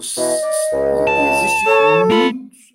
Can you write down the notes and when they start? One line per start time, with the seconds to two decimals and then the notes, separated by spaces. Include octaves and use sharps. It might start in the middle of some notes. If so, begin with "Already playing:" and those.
0.18 B2 E3 D#5
0.43 D5
0.73 C#2
1.07 A5
1.66 A4 C#5
2.10 A#3 F4 B5